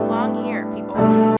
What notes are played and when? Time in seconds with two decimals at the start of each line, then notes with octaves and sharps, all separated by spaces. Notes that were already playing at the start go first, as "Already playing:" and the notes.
Already playing: A2 G3 A3 B3 D4 G4
0.98 B2 G3 A3 D4 A4